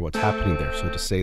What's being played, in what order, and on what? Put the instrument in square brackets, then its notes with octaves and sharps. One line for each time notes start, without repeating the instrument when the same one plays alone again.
[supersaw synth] A3 A4 [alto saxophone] C4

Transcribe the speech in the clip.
what's happening there. So to say